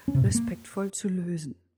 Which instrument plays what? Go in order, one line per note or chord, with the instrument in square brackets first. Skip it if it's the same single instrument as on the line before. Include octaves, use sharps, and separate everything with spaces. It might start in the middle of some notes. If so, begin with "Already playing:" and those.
[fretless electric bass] C#4
C3
A2
G2
A#3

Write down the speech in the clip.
respektvoll zu lösen.